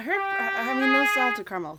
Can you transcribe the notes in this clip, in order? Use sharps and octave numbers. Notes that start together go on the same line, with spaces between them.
G4
G#4